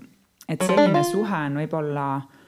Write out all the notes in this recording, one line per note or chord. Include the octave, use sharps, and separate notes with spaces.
F#3
F3
D4
G3
F4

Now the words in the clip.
et selline suhe on võib-olla,